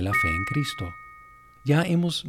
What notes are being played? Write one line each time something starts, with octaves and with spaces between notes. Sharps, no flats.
D#6 A#6 C#7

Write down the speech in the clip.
la fe en Cristo. Ya hemos